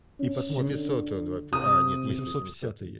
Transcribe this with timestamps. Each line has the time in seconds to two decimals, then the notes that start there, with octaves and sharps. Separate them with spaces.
0.20 C#4
0.69 D3
1.53 C3 D#6